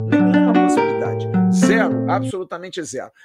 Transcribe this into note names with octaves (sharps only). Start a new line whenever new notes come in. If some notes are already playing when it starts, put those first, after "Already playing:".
Already playing: A2
D4
F#3
D4
A#3
D4 F#4
A2 G4 A#4
A2
F#3
A3 C4
A#2